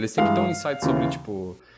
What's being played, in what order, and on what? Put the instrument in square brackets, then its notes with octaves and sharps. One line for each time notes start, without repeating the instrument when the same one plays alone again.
[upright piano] G2 E3 G#3 F5
D#2 C#3 E3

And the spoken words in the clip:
Eles sempre dão insights sobre, tipo,